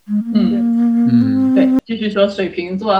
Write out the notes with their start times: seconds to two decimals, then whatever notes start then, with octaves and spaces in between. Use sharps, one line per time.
0.08 G#3
0.24 A#3
1.22 C4